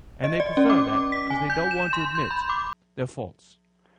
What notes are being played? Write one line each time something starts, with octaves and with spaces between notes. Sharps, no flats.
D#5
D5
C#4
D6
B6
G#5
G6
E7
C6
G6
B5
D6